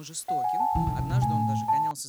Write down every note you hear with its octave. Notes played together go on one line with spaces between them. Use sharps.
F#5
G#5
A5
E3
D3
C#3
B2
A2 G#5
A5